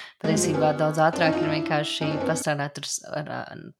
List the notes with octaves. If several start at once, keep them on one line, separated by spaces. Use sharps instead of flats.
G#3 A#3
F3 G3
F3 G3
B3 C#4
C4 D4
C#4 D#4
D#4 F4
D4 E4
C#4 D#4
C4 D4
B3 C#4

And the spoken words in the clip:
patiesībā daudz ātrāk ir vienkārši pastrādāt ar, ar